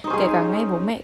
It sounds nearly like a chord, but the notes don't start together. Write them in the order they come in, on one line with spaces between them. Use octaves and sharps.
D#4 C5 C#4 G#4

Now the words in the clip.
kể cả ngay bố mẹ